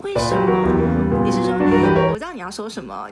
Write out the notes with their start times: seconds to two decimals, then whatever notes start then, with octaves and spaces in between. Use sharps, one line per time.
0.15 A#2 B4 D5
0.31 F#3 G4 B4
0.47 F#3 F#4 A#4
0.63 E2 E4 G4
0.79 C#3 A#3
0.95 G3 A#3
1.11 A#2 B3
1.28 F#3
1.44 F#3
1.59 G2 D4 F#4
1.71 F#4 A#4
1.76 E3
1.83 G4 B4
1.96 A#4 C#5